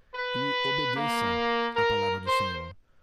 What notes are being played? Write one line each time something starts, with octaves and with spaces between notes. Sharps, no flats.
B4
A#3
A#4
C5